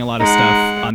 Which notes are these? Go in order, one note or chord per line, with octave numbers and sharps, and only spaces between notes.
G#3 D#4 F#5